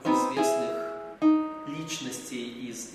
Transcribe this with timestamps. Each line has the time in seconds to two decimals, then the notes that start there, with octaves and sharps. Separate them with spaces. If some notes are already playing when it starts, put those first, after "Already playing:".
0.05 B3 C4 D#4 C5
0.37 E4 G#4
1.22 D#4